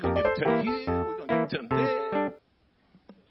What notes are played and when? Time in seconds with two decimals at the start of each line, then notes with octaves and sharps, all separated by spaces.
0.04 F2 G4 A#4
0.16 D5
0.25 A4 C5
0.45 E3 A#3 E4 G4 A#4
0.67 A4
0.87 F2 A4
1.29 E3 A#3 E4
1.71 C3 A4
2.12 G3 D4